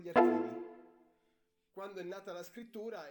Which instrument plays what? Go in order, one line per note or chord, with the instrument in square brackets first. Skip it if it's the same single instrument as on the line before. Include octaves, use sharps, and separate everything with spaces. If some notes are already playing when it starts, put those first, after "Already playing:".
[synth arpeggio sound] B3 E4 F4 A4